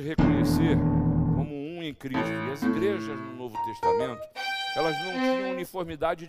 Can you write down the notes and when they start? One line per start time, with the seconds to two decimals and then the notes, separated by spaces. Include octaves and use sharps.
0.18 D#1 E2 A2 D4
2.14 A1
2.62 A2
3.55 A#5
3.83 A#4
4.00 D#5
4.36 G5
5.14 C4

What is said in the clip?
reconhecer como um em Cristo. E as igrejas no Novo Testamento, elas não tinham uniformidade